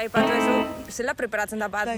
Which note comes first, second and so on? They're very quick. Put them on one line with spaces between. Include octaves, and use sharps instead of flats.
A3 C4 D#4 E4